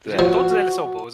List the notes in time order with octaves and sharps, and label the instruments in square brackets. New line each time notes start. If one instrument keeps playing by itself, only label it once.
[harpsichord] F3 [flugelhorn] F#4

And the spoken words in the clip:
É. Todos eles são bons.